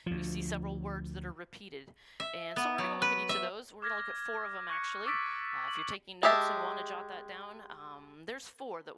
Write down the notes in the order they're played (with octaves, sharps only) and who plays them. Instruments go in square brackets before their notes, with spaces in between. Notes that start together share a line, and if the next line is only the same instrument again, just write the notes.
[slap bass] D2 F3
[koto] E5
B3
F#3
B4
E5
[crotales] D6 F6 G#6 A#6
C#6 F#6 C#7
C#6 D6 E6 A6 B6 D7
F#7
[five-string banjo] G#3 G4 E5 A5